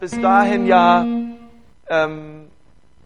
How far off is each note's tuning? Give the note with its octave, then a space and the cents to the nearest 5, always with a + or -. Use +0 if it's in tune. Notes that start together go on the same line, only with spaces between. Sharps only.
A#3 +20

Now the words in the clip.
bis dahin ja, ähm,